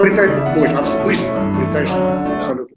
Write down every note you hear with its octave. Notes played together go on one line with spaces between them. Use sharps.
A3 E4
C#3 D5
E5
E3 B3 D4 F#5
E5
D3
A3 C#4 E4
B2
A3 C#4 E4
G2
E3 A3
F#2
D3 F#3 C#4
D3
A3 D4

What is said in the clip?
Обретай, точно, быстро обретаешь да, навык. Да, абсолютно.